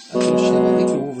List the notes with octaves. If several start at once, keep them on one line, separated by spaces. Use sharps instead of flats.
B2 F#3 G#3